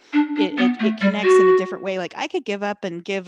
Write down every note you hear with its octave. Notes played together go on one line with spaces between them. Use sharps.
D4
D4
B3
A3
G3
F#4